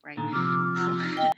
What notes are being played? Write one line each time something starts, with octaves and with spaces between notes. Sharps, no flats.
A#2 D3 D#3
C3 F3 D6 E6 F6
F4
D#4
D#5 G5